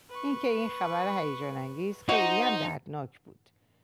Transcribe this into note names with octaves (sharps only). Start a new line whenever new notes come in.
B4 C#6
D#4 F#4 C5 A#5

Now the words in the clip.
اینکه این خبر هیجان انگیز خیلی هم دردناک بود.